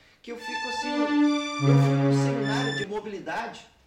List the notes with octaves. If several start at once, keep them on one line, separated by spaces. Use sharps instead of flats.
A5
D4
D6
C#3
A6